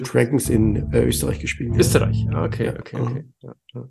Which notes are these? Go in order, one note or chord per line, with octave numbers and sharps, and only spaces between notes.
F#1 D2
C2 F2 A2 D3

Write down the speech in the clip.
Dragons in äh, Österreich gespielt. ja. Österreich, ah, okay, Ja, okay, okay.